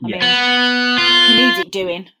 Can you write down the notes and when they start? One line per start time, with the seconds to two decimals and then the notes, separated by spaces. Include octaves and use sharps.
0.22 B3
0.98 F4